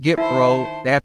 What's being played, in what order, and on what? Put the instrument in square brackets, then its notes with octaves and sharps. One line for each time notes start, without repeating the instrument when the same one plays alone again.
[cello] D#3 C5 [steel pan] E4 [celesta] E5 [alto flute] A5